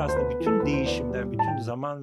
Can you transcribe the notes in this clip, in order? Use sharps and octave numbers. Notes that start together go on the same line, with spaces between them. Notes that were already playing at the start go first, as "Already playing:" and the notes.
Already playing: D2
C5
B3 B4
E3
A4
D2 B4
C5
B3 D5
G3
A2
A5
G5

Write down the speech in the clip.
aslında bütün değişimden, bütün zaman